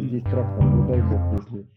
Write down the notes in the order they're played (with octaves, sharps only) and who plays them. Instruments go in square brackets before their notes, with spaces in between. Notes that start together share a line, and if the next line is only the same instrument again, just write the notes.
[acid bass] G2
[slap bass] D#2 C#3 G3 A#3
[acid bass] F2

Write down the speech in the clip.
здесь трактор, ну дай бог, если